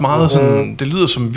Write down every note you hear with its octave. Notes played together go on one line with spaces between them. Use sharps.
B2
F#2
C#3